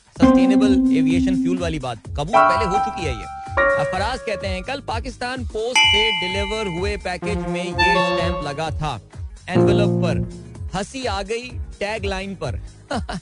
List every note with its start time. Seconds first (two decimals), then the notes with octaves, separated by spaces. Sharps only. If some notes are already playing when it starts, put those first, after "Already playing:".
0.22 B3 C4 B4 C5
2.33 E5 G5 B5 C#6 E6 F6
2.74 G5
3.57 C#5 D6 F6 A#6
5.76 A5 C7 D7 F#7
7.22 F3
7.79 A5
7.95 C#5
9.55 A#2 F3